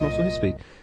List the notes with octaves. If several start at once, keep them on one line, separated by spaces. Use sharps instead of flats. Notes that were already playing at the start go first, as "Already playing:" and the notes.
Already playing: C2 A#2 D#5